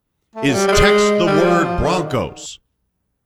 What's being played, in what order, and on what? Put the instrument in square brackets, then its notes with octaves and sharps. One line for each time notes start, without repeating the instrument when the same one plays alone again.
[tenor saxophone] A3
F#3
G3
G3
G#3
G3
F#3
F3
F3
D3
D#3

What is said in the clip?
is text the word Broncos.